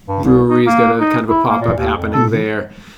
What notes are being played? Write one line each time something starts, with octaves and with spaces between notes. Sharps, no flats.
G2
C2
D#4
A#3
D#4
E4
A#3
A#2
D#2
F2
A4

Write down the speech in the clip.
Brewery's got a kind of a pop up happening there.